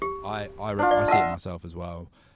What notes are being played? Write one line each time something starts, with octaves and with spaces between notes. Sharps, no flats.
G4
D4 F4
D5
D#5 E5 F#5 A5